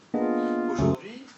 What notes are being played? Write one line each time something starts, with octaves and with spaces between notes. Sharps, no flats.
A#3 B3 D4 F4 G#4 D#5
C#2 F#2 A3 A#3 C#4 F#4 A4